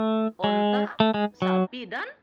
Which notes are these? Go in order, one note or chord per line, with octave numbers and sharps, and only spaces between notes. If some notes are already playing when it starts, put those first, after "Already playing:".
Already playing: A3
G#3
A3
G#3
F#3